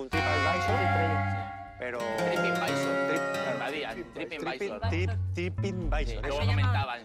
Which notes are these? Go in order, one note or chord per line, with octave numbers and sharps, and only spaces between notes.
F#2 C4 F#4 F5 D6
G2 C#4 G4
G#3
F3
F5
F#3
C#3
C#4
D#5
G3
F#2
A2
F1
G2